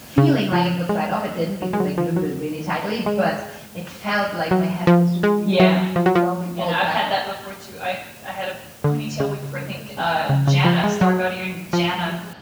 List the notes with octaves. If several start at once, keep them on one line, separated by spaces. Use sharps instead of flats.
C#3
F3
G#3
F#3
G#3
F#3
F3
F#3
G#3
F#3
F3
G#3
F#3
F3
F#3
F3
D3
C#3
C#3
C#3
F3
G#3
F#3
F3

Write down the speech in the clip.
feeling like it would slide off. It didn't because I glued it really tightly, but it felt like my head was just being Yeah. slowly And pulled I've back. had that before too. I, I had a ponytail wig for I think uh, Janna, Star Guardian Janna,